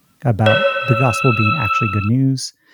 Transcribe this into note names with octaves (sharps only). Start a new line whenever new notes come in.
C#5 E6